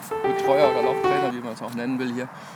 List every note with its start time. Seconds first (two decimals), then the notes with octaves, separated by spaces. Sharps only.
0.11 A4
0.24 G4
0.44 G4
0.63 A4
0.83 G4
1.04 F#4